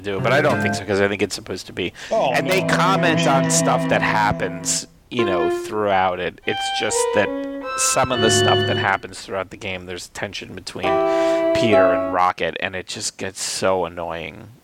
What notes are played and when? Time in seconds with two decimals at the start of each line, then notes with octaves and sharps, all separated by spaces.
0.19 C3 F#3 C5
0.49 G#2 D3 F3 G#3 E4 F4 C5
2.14 E3 C4
5.19 F4
6.45 G5
6.90 A#4 B4
7.23 C#4
7.62 C5 E6
8.11 D2 G#2 F4 F#4 F#6 A6
10.83 E3 E4 G4
11.73 C#4 E5